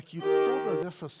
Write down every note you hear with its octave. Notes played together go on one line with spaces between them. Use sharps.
D#3 G4